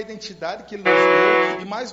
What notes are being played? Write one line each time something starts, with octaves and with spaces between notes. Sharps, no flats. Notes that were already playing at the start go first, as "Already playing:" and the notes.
E3 F#3